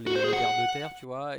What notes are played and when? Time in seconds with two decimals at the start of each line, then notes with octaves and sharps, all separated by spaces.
0.07 F#4
0.16 C5
0.24 G#4
0.33 F#5